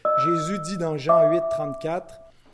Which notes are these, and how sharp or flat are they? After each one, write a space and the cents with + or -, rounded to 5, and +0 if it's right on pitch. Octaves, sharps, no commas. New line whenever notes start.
D#5 -30 E6 -5
E5 -5 D6 +0